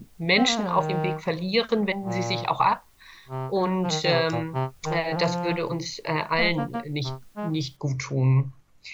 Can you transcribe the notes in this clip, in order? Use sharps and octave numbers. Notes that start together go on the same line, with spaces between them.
C4
A#3
G#3
F3
D#3
A#2
C3
F3
D#3
D#3
C3
A#2
C3
D#3
D#3
F3
A#3
G#3
A#3
A#3
C3
G#3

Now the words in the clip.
Menschen auf dem Weg verlieren, wenden sie sich auch ab und ähm, äh, das würde uns äh, allen nicht, nicht gut tun.